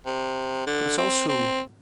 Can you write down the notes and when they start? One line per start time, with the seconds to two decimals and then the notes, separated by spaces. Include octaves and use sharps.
0.06 C3
0.67 D3
0.98 C4
1.28 C4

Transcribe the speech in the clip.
But it's also